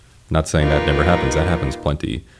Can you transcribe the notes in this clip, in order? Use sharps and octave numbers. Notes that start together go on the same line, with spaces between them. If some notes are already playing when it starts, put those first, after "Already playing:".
A#3 D#4 F4 G4 A#4 B4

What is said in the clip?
Not saying that never happens, that happens plenty.